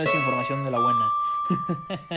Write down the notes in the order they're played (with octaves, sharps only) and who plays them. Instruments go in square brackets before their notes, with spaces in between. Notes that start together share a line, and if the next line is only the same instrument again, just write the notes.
[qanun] C#5 E5
[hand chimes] D6